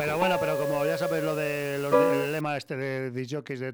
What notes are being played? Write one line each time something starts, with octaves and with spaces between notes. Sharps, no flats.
C#5 A5
C#4 B4 D5